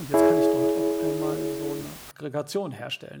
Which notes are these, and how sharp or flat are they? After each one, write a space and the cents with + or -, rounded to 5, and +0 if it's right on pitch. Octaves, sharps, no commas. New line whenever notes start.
E4 +0 G#4 +15 C#5 +35